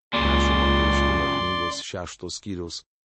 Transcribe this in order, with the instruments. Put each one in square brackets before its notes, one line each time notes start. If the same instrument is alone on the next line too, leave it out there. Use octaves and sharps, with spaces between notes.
[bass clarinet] C#2 [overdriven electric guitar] A#2 C#3 [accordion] D5 C6